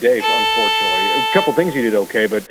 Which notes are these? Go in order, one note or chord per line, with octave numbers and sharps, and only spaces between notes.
A4